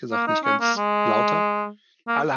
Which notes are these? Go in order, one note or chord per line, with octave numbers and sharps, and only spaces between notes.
A#3
D#4
C#4
A#3
G#3
A#3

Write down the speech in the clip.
gesagt nicht ganz lauter. Alle